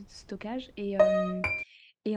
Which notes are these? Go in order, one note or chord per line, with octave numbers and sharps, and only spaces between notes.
D#5
D7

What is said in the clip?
stockage. Et, et